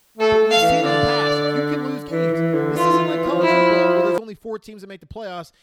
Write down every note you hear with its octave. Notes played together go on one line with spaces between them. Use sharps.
A3 A4
F5
E3
D3 D5
E3
E3
D3
E3 F4
E3
E3
F3
F3 E4